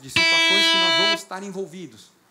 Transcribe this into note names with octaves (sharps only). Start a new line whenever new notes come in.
E4